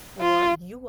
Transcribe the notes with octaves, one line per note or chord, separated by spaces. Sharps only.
F4